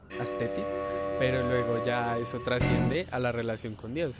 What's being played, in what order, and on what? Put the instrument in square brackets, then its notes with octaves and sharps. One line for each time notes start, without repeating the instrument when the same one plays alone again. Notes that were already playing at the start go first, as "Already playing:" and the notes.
[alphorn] G2 [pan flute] F#4
[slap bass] F1 [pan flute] D4 [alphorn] F#4